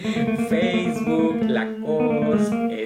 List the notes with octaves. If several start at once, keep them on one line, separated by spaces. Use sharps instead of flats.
A3
A#3
A3
A#3
A3
A#3
A3
A#3
A3
A#3
A3
A#3
A3
B3
A#3
A3
G#3
A#3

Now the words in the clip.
Facebook, Lacoste,